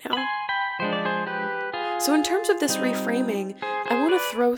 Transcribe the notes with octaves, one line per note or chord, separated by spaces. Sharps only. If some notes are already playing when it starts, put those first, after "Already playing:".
B5
G#5 C6
G5 B5
F3 G#3 D4 C5
D5
G#4 C5
G4 B4
F4 G#4
G3 C4 D#4
G#4 C5
G#4 C5
B4 D5